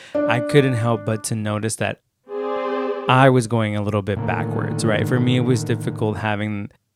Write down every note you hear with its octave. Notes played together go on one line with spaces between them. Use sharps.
D4
C4 G#4 C5 D5
A2 D3 D#3 A#3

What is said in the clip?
I couldn't help but to notice that I was going a little bit backwards, right? Mhm. For me, it was difficult having,